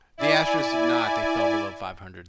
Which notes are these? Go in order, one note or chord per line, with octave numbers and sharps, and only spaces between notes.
E4 D5 G#5